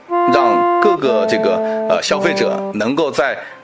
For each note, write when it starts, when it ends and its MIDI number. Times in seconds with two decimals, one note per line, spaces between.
0.11 0.94 65
1.04 1.96 57
2.09 2.71 55